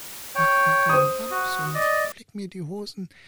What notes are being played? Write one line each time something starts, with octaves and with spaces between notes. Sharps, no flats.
C#5 G5
C5 D#6
F#4
D5 D#5